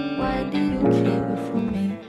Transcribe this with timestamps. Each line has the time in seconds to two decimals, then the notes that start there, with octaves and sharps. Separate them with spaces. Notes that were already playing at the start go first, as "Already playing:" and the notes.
Already playing: D3 C#4
0.81 A#2 F3 G#3 C#4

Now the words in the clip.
Why do you care for me?